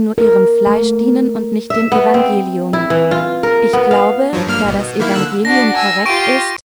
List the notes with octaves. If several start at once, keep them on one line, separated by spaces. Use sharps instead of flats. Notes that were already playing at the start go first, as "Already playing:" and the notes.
A#4
A3
E5
B3
C4
E4
E3
F4
A#4
B3
F5
G2 F3 F#3
G2 A#3 F6
G#1 B2
B2
D#3 A#3 E4
D3 E6 F#6
D4 F#4 A#6
G#5 E6
F4 G4 C#6 D7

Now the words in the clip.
nur ihrem Fleisch dienen und nicht dem Evangelium. Ich glaube, da das Evangelium korrekt ist,